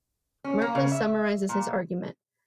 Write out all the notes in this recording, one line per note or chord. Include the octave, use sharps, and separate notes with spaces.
C#4
A#3
C#3
E5
A#2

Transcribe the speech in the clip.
Merkley summarizes his argument